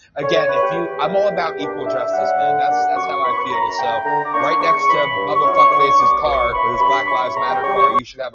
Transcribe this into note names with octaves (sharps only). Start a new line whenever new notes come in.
D3 C#5
C#5
F#3 B3 E4 B4
G4
E2
C#3 G3 A#3 E4
E2
B2 A#3 D4
D3 E5
G3 C#4 F#5
D3
G3 A#3 D4
F#2 C#6
E3 B3 B5
C#6
B5
F#2 A#5
D3 A#3 E4 G5
D3 A#5
D6
A#3 D4 C#6
E2 C#6
C#3 E3 B5
G2
C#6
F#3 C#4 E4
C#6
D3 C#6
G3 B3 D6
B2 C#6
A#3 C#4 E4 B5
C#6
G2 B5
F#3 C#4 E4 C#6
E2 A#5
G5
C#3 G3 C#6
C#6